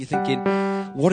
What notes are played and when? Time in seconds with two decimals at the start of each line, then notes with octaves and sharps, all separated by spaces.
0.13 G3 F#5
0.46 G3